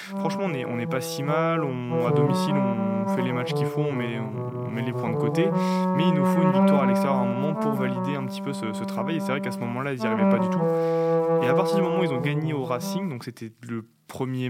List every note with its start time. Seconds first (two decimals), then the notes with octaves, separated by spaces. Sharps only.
0.05 G3
0.46 E3
0.86 E3
1.26 E3
1.87 E3
2.07 D3
2.27 F#3
2.48 G3
2.74 G3
3.05 G3
3.17 F#3
3.29 E3
3.49 D3
3.69 D3
3.90 B2
4.10 C3
4.31 B2
4.51 B2
4.70 C3
4.91 B2
5.06 E3
5.12 D3
5.32 E3
5.51 F#3
6.53 G3
6.80 G3
7.07 G3
7.34 G3
7.54 A3
7.74 G3
7.94 F#3
8.15 G3
9.98 A3
10.17 G3
10.37 F#3
10.58 E3
12.20 D3
12.41 C3
12.61 E3
12.81 G3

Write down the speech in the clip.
franchement on n'est pas si mal on, à domicile on fait les matchs qu'il faut on met, on met les points de côté mais il nous faut une victoire à l'extérieur à un moment pour valider un petit peu ce, ce travail et c'est vrai qu'à ce moment-là ils n'y arrivaient pas du tout Et à partir du moment où ils ont gagné au Racing, donc c'était le 1er